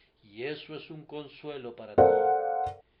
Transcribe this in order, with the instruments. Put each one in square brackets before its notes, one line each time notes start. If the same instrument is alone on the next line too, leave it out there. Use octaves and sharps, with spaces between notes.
[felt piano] A4 A#4 C5 D5 F5 F#5